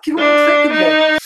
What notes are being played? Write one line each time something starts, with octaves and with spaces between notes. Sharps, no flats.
D4
D#4